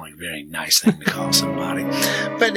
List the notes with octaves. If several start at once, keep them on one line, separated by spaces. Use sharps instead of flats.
F2 C#3 G3 E4 C#5
C#3 G#3 D#4 B4 D5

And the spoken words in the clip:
like a very nice thing to call somebody. But